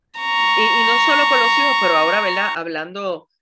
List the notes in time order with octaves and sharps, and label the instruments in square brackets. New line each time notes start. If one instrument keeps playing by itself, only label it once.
[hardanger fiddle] A#5 C#6